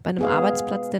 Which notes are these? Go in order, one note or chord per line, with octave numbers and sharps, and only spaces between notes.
B3 G#4 F5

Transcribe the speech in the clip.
bei einem Arbeitsplatz, der